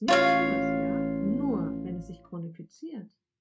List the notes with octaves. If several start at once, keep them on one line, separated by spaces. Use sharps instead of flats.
A1 F4 C#5 F5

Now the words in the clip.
Nichts Schlimmes, ja. Nur wenn es sich chronifiziert,